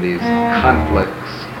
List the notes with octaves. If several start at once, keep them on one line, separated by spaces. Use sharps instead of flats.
A#3
D#2